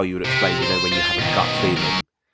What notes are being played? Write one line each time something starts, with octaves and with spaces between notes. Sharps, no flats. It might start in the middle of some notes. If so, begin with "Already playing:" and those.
C3
C5
F4
B2 D#3
F#3 A#4